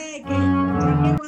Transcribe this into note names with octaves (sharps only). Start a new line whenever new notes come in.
F#2 C#4
E2 D3